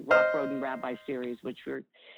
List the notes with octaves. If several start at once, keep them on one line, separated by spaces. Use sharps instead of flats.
C5 D#5 F6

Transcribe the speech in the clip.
Rock Road and Rabbi series, which we're